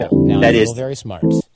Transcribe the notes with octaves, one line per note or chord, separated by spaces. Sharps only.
F2 D3 G3 C4 E4
E3 A3 C4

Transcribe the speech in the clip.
Yeah. Now that is very smart.